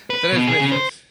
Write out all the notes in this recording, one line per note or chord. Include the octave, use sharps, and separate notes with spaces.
B4
B2
G#4
C#3
C5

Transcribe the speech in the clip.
tres veces.